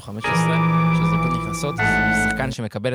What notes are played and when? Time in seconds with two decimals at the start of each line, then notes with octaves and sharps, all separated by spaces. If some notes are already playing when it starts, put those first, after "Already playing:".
0.24 A#1 E3 F3 G#4 A#4 D5 D6
1.79 A1 G#2 A3 F#5